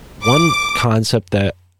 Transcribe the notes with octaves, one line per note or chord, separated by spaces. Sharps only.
D6